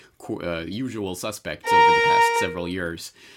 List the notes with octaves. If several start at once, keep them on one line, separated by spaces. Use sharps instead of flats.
A#4 A#5